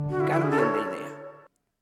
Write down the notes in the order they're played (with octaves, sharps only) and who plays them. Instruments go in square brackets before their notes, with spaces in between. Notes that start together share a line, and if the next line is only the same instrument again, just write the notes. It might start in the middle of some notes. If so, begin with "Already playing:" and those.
Already playing: [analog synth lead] D3
[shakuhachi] F#4
E4
E4
G#4
A4
C#5